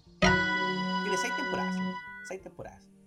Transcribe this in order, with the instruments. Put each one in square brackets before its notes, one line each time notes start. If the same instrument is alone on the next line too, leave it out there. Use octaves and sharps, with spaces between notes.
[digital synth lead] F#3 [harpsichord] D#5 F5 A#5 [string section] B5 [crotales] F#6 B6